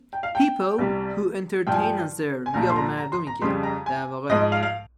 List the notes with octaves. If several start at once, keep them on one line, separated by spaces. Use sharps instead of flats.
G5
F5
G5
C2 C3 G3
G2 F3 G5
G#5
G5
G#5
C2 A#2 F3 A#5
C6
A#5
A#5
C6
A#5
F2 C#3 G3 C6
A#5
G#5
G#2 F3 D#5
D#5
F5
F5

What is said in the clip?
People who entertain and serve. میگه آقا مردمی که در واقع